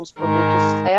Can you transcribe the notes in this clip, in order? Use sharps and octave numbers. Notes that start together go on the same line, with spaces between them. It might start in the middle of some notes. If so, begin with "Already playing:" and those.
G#2 D#3 G#3 A#4